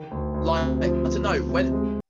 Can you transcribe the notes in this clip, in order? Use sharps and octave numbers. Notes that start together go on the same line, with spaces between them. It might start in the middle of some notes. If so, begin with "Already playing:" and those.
Already playing: D#3
D2
D2
C3
F3
B3
D2
C3
G#3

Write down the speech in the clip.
like I don't know when